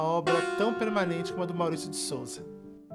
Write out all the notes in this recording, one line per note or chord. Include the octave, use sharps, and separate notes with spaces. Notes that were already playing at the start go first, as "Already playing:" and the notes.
F4 F#4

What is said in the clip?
obra tão permanente como a do Maurício de Souza.